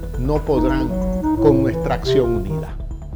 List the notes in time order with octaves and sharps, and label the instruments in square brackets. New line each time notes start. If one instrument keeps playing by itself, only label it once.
[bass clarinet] D#4
F#3
D#4
A2
E3
C3
F4
D#3